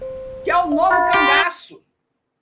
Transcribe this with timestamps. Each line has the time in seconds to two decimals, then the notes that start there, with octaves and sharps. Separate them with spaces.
0.01 C5
0.72 E5
0.90 F4 B5 A6
1.14 G4 C6